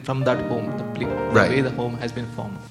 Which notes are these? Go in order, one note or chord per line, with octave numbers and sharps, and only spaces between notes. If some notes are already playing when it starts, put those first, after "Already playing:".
D5
G2 D#3 G3 A#3 D#5
A#2
G#3
D2 D3 G3 A#3 A#4
C5
A#4
C5
D#3 A#3 A#4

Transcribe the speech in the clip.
from that home, the, the Right. way the home has been formed.